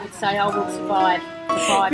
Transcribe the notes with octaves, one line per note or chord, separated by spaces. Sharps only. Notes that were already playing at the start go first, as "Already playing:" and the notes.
D#2 F#3 D#4 D#6
E4
B3 D#4 E4 C#6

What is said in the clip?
would say I will survive. Survive